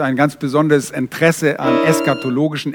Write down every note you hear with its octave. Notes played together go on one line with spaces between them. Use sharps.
D4 E4 A#4 C#5 D#5
F6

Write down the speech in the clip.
ein ganz besonderes Interesse an eskatologischen,